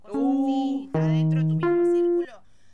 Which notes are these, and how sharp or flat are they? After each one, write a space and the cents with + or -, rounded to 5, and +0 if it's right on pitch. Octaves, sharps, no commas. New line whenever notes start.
C#4 -10
D#3 +25
F4 -10